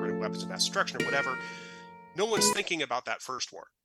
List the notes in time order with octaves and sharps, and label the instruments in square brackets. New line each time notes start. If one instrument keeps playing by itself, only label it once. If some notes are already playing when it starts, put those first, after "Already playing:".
Already playing: [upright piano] F3 A3 C#4 [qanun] A4
[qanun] A#4
[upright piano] G#3 [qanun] B4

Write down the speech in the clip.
rid of weapons of mass destruction or whatever no one's thinking about that first war.